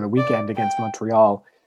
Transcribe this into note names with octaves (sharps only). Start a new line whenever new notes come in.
D5
G5